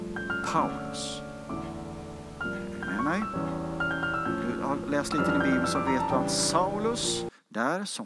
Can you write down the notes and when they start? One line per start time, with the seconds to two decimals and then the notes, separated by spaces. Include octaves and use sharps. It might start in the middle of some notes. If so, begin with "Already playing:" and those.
Already playing: G2 F3 A3
0.16 G6
0.30 F6
0.44 E6
0.56 D3 A3 C#4 D6
1.48 E2 D3 A3 E4 D6
2.41 G2 F3 A#3 F6
2.83 G6
2.88 F6
2.99 C#6
3.22 E6
3.34 E2 E3 G3 C#4
3.80 F6
3.91 G6
4.03 F6
4.14 E6
4.25 A2 F3 C#4 G6
5.12 E6
5.18 F2 E3 G3 D4 F6
5.29 F6
5.41 G6
5.52 F6
5.64 E6
5.75 D6
5.87 A#5
5.99 A5
6.10 C#3 E3 G3 D4 G5
7.03 A#2 F3 A#3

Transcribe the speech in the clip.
Paulus. Är ni med mig? Om du har läst lite i din bibel så vet du att Saulus där som